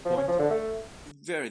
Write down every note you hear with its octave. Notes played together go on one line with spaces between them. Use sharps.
F3
C#4
F3
D3
A3